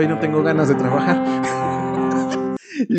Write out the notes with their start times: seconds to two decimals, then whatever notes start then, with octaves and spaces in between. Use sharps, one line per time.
0.03 A2
0.20 A2
0.38 G3
0.55 F1
0.74 C3
0.91 C3
1.09 C4
1.26 C3
1.44 C3
1.61 F2
1.79 G3
1.97 C3
2.14 C4
2.31 G3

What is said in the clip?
hoy no tengo ganas de trabajar. Y